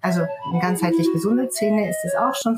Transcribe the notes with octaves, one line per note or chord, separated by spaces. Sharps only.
E5
C#5
A5
B5
F#5
G#4
E4
E4
F#4
E5
D#5
C#5